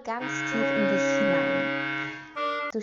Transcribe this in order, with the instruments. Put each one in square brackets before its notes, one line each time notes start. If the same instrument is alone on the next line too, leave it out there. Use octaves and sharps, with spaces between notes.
[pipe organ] C#3 D#4
[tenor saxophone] C#4
[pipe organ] D4 A#4 [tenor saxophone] D5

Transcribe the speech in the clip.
ganz tief in dich hinein. Du